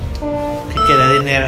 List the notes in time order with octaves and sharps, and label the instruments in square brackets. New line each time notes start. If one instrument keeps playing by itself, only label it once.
[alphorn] D4
[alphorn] A3 [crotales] E6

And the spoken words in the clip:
Que quería dinero.